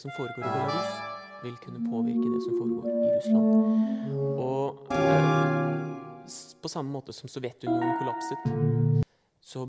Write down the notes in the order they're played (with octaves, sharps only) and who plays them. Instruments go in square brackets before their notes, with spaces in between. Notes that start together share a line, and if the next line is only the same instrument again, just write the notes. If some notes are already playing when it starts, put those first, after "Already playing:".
[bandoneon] F5
[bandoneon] A2 G3 G#5 [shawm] E5
[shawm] D5 [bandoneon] G#5
[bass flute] A#3
F#4
F4
A#3
D5
A3
C4
C#3
[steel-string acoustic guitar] B2 F4 [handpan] D#3 C#4 [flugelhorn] G4 [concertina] F5 G#5 D6
[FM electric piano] E4 F5
F#5 A#5
[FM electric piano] A#2 [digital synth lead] D3